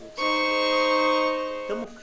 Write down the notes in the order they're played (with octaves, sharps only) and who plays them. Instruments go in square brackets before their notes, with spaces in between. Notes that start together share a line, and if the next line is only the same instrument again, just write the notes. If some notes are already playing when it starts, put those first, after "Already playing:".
[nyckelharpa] D#4 C5 [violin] C#6